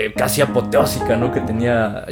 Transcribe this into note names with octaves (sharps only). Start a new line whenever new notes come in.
G#2 D#5
G#2
F2 D#5
G#4 G#5
G#3
F4 F5
F2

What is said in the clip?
casi apoteósica, ¿no? Que tenía